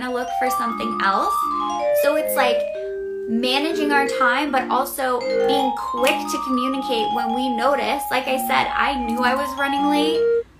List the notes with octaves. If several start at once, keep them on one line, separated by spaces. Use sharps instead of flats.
F5
F5
G5
D6
G#3 D4 F4 D#6
D6
D#6
D6
A#5
D6
D#6
G#3 D4 F4 D6
C6
G#5
F5
D5
D#5
G#3 C4 F4 C5
D5
D#5
G4
G#3 D#4
G4
G3 A#3 D4 F4 G#4
A#4
C5
A#3 D4 F4
G#3 C4 D#4 C5
A#4
G5
G#5
A#5
C6
A#5
G#3 D4 F4 G#5
A#5
D#6
D6
D6
D#6
G3 D4 F4 G#5
G#5
G#5
G5
G#5
G#3 C4 D#4
A#3 F4 G5
G#5
A#3 D#4
C6
A#5
G#5
G3 D4 F4 G#5
A#4
A#4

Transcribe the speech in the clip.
to look for something else. So it's like managing our time but also being quick to communicate when we notice. Like I said, I knew I was running late